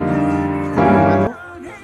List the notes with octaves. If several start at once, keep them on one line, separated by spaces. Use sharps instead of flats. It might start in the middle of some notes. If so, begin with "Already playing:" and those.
Already playing: F2 D3 G3 A#3 D#4
G2 E3 G3 A#3 C#4